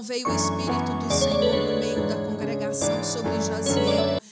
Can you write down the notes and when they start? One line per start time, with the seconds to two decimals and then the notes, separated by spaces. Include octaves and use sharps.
0.25 F#2 E3 A3 D4 C#6
0.67 F#2 E3 B3
1.10 E2 C#3 G#3 D5
1.21 C#5
1.31 D5
1.42 B4
1.53 D3 G#3 D4 C#5
1.96 G#2 E3 G#3 D4
2.39 C#3 G#3 D4
2.81 G#2 E3 G#3 D4 D5
3.24 F#2 E3 A3 E4
3.66 F#2 D3 A3 C#4 C#5
3.77 B4
3.87 D5
3.98 E5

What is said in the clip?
veio o Espírito do Senhor no meio da congregação sobre Jaziel,